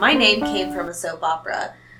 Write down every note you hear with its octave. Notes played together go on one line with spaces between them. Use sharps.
A#3 C5
D4 F#5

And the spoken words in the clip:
My name came from a soap opera.